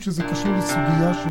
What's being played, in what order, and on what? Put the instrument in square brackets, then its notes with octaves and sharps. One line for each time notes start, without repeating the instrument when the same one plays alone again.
[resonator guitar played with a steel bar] A#2 [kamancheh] D4
[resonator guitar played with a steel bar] A#2
C3